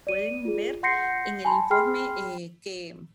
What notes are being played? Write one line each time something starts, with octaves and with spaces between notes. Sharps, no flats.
D5 D#7
F4 G#4
F#5 C6 G6 A#6 C7 C#7
G#5 A5 B5 C6
G#4 G5 B5 C6 F6 C7